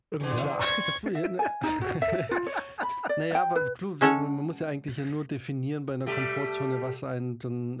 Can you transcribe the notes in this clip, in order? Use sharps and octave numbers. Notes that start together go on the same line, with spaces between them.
E2 D3
C4 C5 C#6 G#6
E5
G#5
D#4
F#4
E5
F4
C#5
B5
D5
G5
B4
G#3 C#4 A4 C#5 F#5
G3 A3 G4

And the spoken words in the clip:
Irgendwie ja, klar. Das, ne, naja, aber man muss ja eigentlich ja nur definieren bei einer Komfortzone, was einen dann,